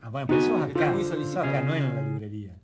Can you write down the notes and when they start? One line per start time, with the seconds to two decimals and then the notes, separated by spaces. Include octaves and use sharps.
0.29 B3 D#4 F#4 B4 G#5
0.75 D3 F4 C5
1.43 C#3 C#4 G#4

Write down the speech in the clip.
Ah, bueno, pero eso es acá. está muy eso solicitado. acá, no en la librería.